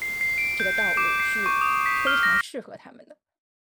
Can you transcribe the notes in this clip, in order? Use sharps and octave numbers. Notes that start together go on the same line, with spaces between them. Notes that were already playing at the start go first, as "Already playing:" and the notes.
C7
C7
D7
G6
G6
D6
C7
C#6
D#6
B6
F6
A#6